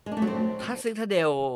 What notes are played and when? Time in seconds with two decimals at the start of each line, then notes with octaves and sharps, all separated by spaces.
0.06 G#3
0.12 D4
0.17 A3
0.22 F#3
0.27 C4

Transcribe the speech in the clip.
ถ้า Citadel